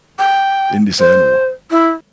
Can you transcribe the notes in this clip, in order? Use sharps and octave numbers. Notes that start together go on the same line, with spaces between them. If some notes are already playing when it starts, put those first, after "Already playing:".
G5
C5
E4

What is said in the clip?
inden de sagde en ord.